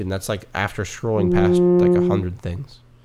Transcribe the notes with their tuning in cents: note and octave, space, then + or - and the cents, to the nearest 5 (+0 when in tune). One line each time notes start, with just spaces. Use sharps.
F3 +30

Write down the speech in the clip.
And that's like after scrolling past like a hundred things.